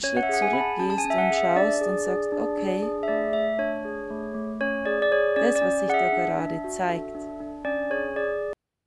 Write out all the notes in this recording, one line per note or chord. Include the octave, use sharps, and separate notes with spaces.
C#4 C#5
F#5
E5
G#4 F#5
G#5
G#4 B5
A5
C#4 A5
A5
G#5
C#4
E5
F#5
G#4
E5
D4 D5
G#4
G#4
D4
D4
G#4
E5
A3 D5
A3 E5
D4 C#5
G#4
A3
A3
C#4 C#5
G#4 D5
D5
G#4 C#5
C#4 D5
D5
C#4
G#4 F#5
E5
D4
D4
F#4
A4
D4
D4
C#4 D5
G#4 C#5
G#4 D5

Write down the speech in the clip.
Schritt zurückgehst und schaust und sagst, okay, das, was sich da gerade zeigt,